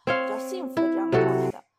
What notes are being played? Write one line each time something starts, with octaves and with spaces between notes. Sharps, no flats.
C4 C#5 F5
E4
C3 F#3 F#4 A4